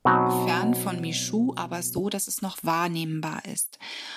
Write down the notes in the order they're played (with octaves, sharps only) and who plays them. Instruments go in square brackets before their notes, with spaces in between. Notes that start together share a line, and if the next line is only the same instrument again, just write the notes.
[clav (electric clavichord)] B2 F#3 C4 D#4 F#4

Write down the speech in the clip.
fern von Michu, aber so, dass es noch wahrnehmbar ist.